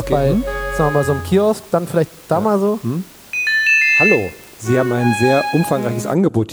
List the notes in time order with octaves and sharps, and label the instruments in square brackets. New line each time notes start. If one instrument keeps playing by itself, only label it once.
[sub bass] F#1 [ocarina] C#5
[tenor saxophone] G#4
[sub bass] F2
[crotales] D#7
A6
E7
C7
[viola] F#4
G#5
G#3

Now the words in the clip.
Okay, bei, hm. sagen wir mal, so einem Kiosk, dann vielleicht da mal so. Hallo. Sie haben ein sehr umfangreiches Angebot